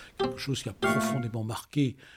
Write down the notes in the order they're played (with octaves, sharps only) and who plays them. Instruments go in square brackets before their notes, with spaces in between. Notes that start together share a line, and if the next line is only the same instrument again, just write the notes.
[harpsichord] C4 G4
[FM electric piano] A#2 F5 C#6 [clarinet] A3 [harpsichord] G4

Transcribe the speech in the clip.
quelque chose qui a profondément marqué